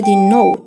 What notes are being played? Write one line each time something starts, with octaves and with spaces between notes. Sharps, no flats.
G5